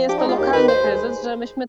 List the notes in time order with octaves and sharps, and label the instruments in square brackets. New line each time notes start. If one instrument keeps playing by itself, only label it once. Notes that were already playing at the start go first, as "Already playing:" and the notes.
Already playing: [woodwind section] F3
[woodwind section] D4 [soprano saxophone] G4
[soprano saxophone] D#4
[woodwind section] G#3 [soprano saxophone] F4
[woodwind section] D#2 [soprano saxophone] G4
[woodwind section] D#3 [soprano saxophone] B4
[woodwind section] D#2 [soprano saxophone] C5
[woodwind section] G#3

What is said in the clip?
jest to lokalny kryzys, że myśmy